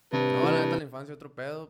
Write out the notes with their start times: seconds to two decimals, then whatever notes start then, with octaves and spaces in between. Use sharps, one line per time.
0.12 G2 C3
0.43 E3